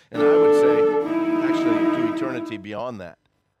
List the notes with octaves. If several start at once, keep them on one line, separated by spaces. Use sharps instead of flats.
D4 A4
D#4 E4